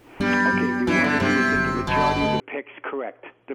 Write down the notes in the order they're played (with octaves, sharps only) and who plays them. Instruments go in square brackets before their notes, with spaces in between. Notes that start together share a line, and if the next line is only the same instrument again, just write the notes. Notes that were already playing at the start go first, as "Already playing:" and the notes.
[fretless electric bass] G2 F#3 B3 [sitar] G3
[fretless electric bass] G2 F#3 B3
[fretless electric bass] G2 F#3 B3 D4 [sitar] E3
[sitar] D3
[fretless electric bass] G2 F#3 B3 D4 [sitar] C3
[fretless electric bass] G1 F#2 F#3
[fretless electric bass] G1 F#2 F#3 [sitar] B2
[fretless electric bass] D3 A3